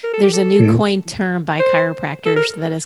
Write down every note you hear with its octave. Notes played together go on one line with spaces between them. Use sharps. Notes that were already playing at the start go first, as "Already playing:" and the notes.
A#4
A4
G4
A4
C5
A4
A#4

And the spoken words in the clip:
There's a new mm-hmm. coined term by chiropractors that is